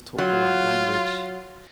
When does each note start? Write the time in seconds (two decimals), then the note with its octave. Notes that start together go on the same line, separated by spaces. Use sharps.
0.18 F#3 F4